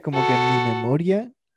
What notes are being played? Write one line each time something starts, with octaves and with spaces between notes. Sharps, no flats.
F#4 A4